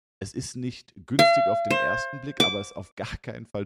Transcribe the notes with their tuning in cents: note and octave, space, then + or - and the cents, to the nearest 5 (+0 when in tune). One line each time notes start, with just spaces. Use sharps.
F5 -45
C5 +25
D6 -20